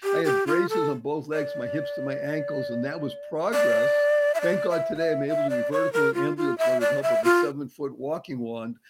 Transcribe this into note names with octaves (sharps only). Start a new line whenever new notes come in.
G4
G4
F4
A4
D5
D5
E5
D5
E5
F5
E5
E5
D5
C#5
A#4
F4
F4
E5
D5
E5
F4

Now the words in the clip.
I had braces on both legs, my hips to my ankles, and that was progress. Thank God today I'm able to be vertical and ambulatory with the help of a seven foot walking wand.